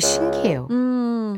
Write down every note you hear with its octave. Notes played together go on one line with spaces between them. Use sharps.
C#2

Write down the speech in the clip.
신기해요. 음.